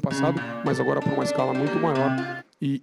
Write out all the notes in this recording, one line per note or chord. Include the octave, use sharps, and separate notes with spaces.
C#3
A#2
A4
D4
D4
C5
G3
A#3
C3
F4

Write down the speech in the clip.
passado, mas agora para uma escala muito maior e,